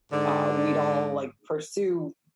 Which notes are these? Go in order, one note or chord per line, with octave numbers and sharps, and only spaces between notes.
G#2 D3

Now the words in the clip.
uh, we'd all like pursue